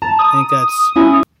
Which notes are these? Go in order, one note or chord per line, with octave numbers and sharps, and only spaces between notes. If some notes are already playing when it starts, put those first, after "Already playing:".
A5 A#5
D#6
C#4 E4 G#5